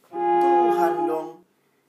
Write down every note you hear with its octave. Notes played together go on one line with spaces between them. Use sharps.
F4 G#4